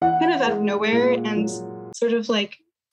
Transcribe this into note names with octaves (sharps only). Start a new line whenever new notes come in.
E3 F#5
G#3
A#2
F#3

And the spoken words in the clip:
kind of out of nowhere and sort of like